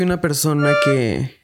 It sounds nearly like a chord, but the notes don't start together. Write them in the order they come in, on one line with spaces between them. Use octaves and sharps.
F6 D5 D6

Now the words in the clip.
una persona que